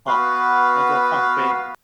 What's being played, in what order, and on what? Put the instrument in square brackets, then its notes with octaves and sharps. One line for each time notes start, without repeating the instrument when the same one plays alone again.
[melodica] B3 F#4 B4 F5